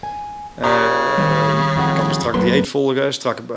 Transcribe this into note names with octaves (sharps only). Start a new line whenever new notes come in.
G#5
C#3 G4 A#5
D#3 G3
F2 D#4 F#5
F#2 F#3 A3 A#3 B4 C6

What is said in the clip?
Uh, ik kan een strak dieet volgen, strak